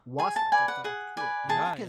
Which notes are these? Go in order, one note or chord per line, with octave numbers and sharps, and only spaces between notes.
G#4 G#5
A5
B4 D5 G#5
F#5
G#4 F#5
B4 D5 G#5
G#4 A5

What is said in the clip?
واصلة شابترات كثير. المركز.